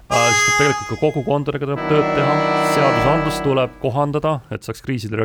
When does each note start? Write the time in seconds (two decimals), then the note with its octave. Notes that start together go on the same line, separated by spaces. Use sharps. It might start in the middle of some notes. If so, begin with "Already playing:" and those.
0.12 G#4
1.77 D#3 F#3 B3 D4 E4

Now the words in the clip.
Äh,, siis tuleb tegelikult ka kogukondadega tuleb tööd teha, seadusandlust tuleb kohandada, et saaks kriisidele